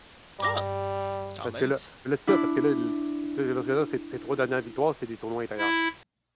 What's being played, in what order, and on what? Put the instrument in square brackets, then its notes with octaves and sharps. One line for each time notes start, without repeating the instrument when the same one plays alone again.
[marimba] G2 D6 A#6 [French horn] G3
[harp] D4 E4
[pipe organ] E4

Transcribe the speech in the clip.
Ah! parce que là, là c'est ça, parce que là, là, ces trois dernières victoires, c'est des tournois intérieurs.